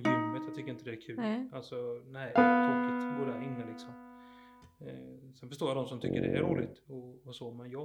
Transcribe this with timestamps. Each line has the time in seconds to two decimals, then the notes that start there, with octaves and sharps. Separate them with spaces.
0.05 D#4
2.36 B3 F5
6.02 F#1